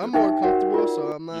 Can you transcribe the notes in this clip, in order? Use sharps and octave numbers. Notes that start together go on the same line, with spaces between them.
D#4 G4 C5 E5 G5
F#4 A#4 C#5 F#5
F4 A#4 D5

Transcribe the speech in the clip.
I'm more comfortable, so I'm not.